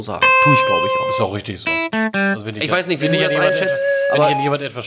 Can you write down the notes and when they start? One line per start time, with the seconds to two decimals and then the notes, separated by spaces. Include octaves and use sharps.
0.22 C5
1.67 E4
1.93 A3
2.14 G3
3.01 C#5
4.20 G#5